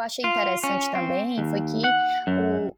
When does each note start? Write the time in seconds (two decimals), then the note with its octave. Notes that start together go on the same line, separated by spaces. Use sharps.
0.24 F4
0.64 C#4
0.95 C4
1.38 D#2
1.84 F#5
2.27 F#2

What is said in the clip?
achei interessante também foi que o,